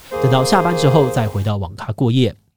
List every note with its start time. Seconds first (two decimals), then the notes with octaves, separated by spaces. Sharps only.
0.12 D#2 A#3 G#4 C5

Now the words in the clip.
等到下班之后再回到网咖过夜，